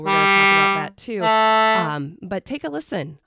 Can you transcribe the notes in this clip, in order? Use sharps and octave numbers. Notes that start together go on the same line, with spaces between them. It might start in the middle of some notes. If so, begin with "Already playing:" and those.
G3
A3